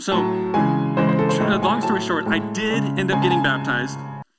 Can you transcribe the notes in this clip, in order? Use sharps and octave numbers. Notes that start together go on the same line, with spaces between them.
A2 F#3 A5
C#3 E3 G#3 G#5
C#3 E3 G#3 C5
C5
A4
C5
A2 G#3 D#5
G#5
A2 F#3 A5
A2 G#3
C#3 G#3
C#3 G#3 G#5
A5
G#5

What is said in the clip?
So, long story short, I did end up getting baptized.